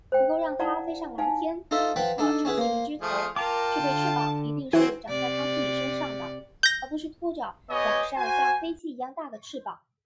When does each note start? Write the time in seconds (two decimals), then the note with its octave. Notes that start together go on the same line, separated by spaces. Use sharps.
0.12 C5 G5
0.59 E4 D5 F5 F#5 A5 A#5
1.18 D#4 F5 G#5 A5
1.71 D#4 F4 A4 C5 D#5 E5
1.96 F3 B4 F#5 G5 B5
2.18 D4 D#4 A4
2.45 C#4 E4 G#4 B4
2.58 A#3 C5
3.02 F3 A3 G#4
3.36 F4 A#4 G5 A5 A#5 D6
3.79 D3
4.73 E3 F#3 C4 F#4 G#5
5.09 C3 D5
6.63 G6 A#6
7.70 B3 G4 C#5 D#5 G#5
8.17 F#4 C5 G#5